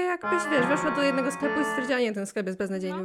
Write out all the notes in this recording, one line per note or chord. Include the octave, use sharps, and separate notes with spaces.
G#3 F4
D4
F3
F#3 C#4
A3 D4